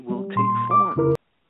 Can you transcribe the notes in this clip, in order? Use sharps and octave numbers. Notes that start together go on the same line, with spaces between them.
G3
A#2 C6
D6
F2 C#3 E4 A#4